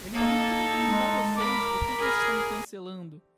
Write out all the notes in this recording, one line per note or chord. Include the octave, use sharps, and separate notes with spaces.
A#3 D#4 A4
G#3
A#4 B5 D6
G#4 A#4